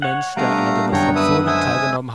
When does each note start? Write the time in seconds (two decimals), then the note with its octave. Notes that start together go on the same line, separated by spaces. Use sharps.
0.02 C#5 F#5
0.37 G3 A3 B3 D4 F5 A#5
0.92 F#2 D3 C#5 G5 A#5
1.15 B4 E5 D#6
1.47 G#3 C5 E5 G#5 A5 D#6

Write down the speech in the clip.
Mensch, der an einer Demonstration teilgenommen